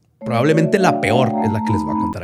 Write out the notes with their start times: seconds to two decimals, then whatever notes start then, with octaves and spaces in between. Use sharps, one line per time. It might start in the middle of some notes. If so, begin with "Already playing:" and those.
0.21 A3 C#5
0.37 C#5
0.50 F#4 D5
0.65 E5
0.79 D4 F5
0.94 G5
1.09 A3 F#5
1.23 G5
1.34 A#5
1.38 A3 A5
1.52 A#5
1.67 D#4 B5
1.82 B5
1.96 C4 B5